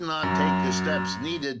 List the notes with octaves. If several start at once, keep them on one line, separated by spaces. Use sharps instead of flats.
F#2 F#3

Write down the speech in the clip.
not take the steps needed